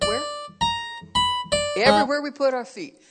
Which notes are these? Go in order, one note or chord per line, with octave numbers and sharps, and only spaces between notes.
D5
A#5
B5
D5
G#3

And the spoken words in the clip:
Where? Everywhere we put our feet.